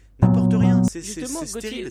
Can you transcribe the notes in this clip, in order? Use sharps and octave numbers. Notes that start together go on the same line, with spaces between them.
A#2 F#3 B3
A#2 F#3 B3